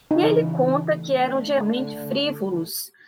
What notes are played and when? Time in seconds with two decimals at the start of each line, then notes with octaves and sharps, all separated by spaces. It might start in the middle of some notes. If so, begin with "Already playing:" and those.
0.11 C#3 E3 D#4
0.91 D3 A3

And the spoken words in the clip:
E ele conta que eram geralmente frívolos